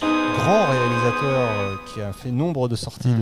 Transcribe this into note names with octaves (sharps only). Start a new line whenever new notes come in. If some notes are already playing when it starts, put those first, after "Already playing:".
B3 D#4 G#4 C5 D#6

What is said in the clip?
grand réalisateur euh, qui a fait nombre de sorties hmm.